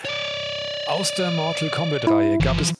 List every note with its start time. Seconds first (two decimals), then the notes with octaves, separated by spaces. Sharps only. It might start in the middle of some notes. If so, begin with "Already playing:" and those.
0.05 C#5 D5
2.07 E4
2.40 G1 E3 F3